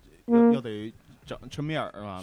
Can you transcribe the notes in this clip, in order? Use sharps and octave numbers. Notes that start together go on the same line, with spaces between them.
A#3